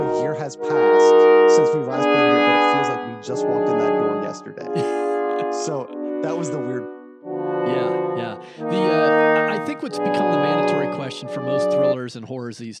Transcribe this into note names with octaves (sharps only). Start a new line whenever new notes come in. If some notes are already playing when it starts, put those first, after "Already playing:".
Already playing: D#3 G#3 D#4 F#4 A#4
G#3 D#4 F#4 A#4
B3 D4 G#4
D#3 F#3 D4 G#4
B3 D4 F4 G#4
B3 D4 F#4
D3 F3 B3 D4 F#4
D#3 A#3 D#4
B2 F#3 B3 D4 G#4
F#3 D4 G#4 D5